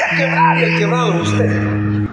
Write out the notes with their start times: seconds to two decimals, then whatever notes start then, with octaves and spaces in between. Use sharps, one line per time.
0.12 E3
1.21 G#2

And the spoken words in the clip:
a quebrar y el quebrado de usted.